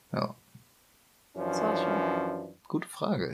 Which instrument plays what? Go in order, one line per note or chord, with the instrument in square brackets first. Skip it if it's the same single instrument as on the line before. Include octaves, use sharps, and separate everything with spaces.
[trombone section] F#2 E3 F3 C#4 D4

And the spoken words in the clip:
Ja. Das war's schon. Gute Frage.